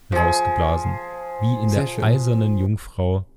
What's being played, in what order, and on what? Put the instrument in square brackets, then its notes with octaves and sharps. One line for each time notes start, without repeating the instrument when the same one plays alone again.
[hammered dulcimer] F3 G#4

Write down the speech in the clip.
rausgeblasen, wie in Sehr der schön. eisernen Jungfrau